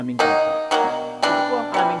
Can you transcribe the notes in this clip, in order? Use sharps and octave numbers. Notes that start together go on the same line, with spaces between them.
D#3 F#3 A#3 D#4
D#3 F#3 A#3
C3 E3 G3 D4
C3 E3 G3